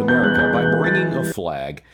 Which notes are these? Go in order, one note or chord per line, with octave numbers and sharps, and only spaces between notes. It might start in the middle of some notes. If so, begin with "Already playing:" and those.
Already playing: E3 B3
G6
G#3 F#6
G6
E3 F#6
E3 A6
G3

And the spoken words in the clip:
America by bringing a flag